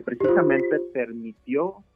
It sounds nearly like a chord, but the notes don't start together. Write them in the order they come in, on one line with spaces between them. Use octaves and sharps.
G4 C5 F4